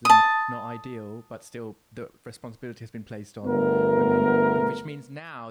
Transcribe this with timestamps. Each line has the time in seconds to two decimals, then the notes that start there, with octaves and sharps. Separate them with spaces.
0.05 A5 D#6
3.46 G1 A3 B3 A#4